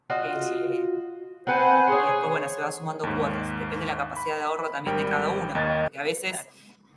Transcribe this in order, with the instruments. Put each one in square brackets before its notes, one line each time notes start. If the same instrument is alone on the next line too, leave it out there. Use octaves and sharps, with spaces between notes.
[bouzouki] F4 F#4 D#5
[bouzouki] C4 B4 [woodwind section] C5 F#5 G#5
[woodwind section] G#4 [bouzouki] C5 C#5
[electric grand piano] D#2 G#2
B5
G#1 G3 A#4 G5
D#2 D#3 D#5 G#6 A6